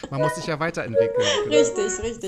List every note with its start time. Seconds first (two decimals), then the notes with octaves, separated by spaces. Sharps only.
0.17 B4 D#5
0.94 A#4 C#5
1.14 B4
1.33 G#4
1.53 A#4 C#5
1.71 F#4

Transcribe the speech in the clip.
Man muss sich ja weiterentwickeln. Genau. Richtig, richtig.